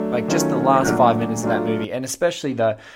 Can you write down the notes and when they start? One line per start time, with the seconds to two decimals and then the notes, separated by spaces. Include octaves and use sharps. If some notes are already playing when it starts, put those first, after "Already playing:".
Already playing: F#3 A3 D4
0.28 D#3 F#3 A3 C#4 F4
0.85 A#2 F#3 A3 D4 F#4
1.43 F#3 A3 D4 F4